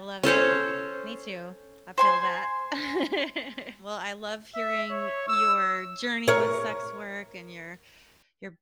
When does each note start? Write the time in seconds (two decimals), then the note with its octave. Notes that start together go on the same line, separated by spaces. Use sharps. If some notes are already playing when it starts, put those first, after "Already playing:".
0.23 C#4 A4 C5 C#5
1.98 C5 G#5 C6
4.55 E5
4.91 C#5
5.28 E6
6.28 A#4 C#5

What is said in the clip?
love it. Me too. I feel that. well, I love hearing your journey with sex work and your your